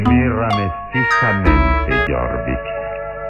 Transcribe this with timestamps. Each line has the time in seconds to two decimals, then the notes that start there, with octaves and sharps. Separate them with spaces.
0.05 E2 B3
0.50 F5 C#6
0.93 A#4
1.11 D#6 G6 G#6
1.45 G#1 C#2 D#4 E4
1.90 G#4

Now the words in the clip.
Mírame fijamente, Jorvik.